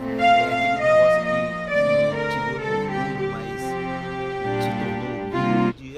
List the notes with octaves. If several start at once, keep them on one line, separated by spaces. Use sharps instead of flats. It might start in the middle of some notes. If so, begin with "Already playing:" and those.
Already playing: A#2 A3 C4
F5
F5
A#2 F3 A#3 D#5
D#5
D3 A3 C4 D5
A#4
D3 G3 C4 A4
G4
G4
C3 F3 C4
A#2 G3 D4
C3 G3 A#3 F4